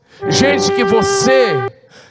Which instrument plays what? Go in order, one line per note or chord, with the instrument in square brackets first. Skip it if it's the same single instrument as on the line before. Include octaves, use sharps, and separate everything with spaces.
[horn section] G2 F#3 G4